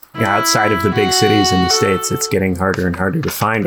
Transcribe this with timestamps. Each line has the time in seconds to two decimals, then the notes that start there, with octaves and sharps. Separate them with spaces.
0.15 E4
0.94 F#4
1.72 A4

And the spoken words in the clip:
outside of the big cities in the States, it's getting harder and harder to find